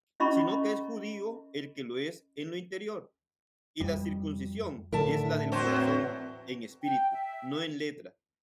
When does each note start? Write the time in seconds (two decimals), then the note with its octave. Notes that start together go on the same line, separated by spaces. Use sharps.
0.20 C#4 E4 D#5 A#5 B5 C#6
3.80 F2 G3
4.93 A2 D3 A#4 E5 A5
5.52 E2 F#3 C4 C5
6.82 G5
7.12 E5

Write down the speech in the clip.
sino que es judío el que lo es en lo interior. Y la circuncisión es la del corazón en espíritu, no en letra,